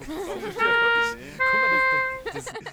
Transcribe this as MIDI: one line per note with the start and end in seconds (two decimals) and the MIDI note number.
0.59 1.09 70
1.40 2.23 72